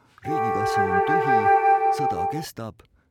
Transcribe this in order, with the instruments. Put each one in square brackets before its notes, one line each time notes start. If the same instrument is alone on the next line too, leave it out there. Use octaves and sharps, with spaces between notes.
[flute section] F#4 G4 A4 G5